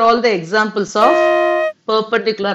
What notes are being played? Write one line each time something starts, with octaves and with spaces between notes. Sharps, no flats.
F4 D#5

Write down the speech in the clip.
all the examples of perpendicular